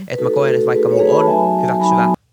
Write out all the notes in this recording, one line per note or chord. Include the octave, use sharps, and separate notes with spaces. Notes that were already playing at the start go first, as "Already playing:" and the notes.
B4
A3 D#4 F#4 A4
F#4 A4
A3 D#4 F#4 G#4 B4
C#5
G#4 B4
B5
A5
F#3 B3 D#4 F#4 E5 G#5
F#3 B3 D#4 F#4 G#5 B5